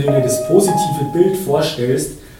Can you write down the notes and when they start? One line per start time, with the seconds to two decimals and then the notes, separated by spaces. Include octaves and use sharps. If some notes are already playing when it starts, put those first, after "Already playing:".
0.08 D#5
0.68 G#5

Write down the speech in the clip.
du dir das positive Bild vorstellst,